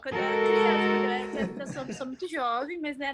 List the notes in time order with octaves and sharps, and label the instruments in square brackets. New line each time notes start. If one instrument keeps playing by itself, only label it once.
[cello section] G#3 F#4 A4 A#4